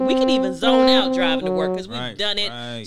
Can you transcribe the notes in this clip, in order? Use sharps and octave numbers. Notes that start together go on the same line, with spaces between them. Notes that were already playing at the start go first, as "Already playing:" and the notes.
Already playing: C4
C4
C4
F#3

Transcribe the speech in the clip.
We can even zone out driving to work because we've Right, done it right.